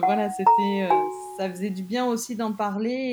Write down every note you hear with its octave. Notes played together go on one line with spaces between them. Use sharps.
E4 F#5
A4 A#5
F#4 G#5